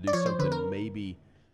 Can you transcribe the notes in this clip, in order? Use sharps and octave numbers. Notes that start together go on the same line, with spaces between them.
D5
F3 C#5
C5
D3 B4
A#4